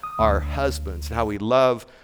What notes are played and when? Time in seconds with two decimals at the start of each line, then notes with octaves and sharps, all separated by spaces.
0.03 D#6
0.19 D2